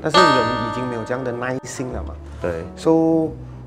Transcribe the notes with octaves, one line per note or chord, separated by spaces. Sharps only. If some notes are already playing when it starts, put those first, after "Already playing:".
D4 D#4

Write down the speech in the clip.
但是人已经没有这样的耐心了嘛，对，所以